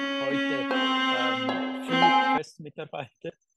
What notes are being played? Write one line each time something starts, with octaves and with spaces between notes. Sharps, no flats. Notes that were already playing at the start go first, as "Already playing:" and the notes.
Already playing: C#4
C#4
C4 C5
C#5
C4
G#5